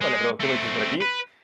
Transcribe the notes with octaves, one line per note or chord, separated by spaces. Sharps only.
G#3
A3 C4
B4